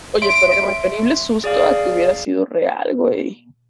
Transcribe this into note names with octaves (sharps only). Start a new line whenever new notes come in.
C#5 E5 C6 D7
G#4 D5 F5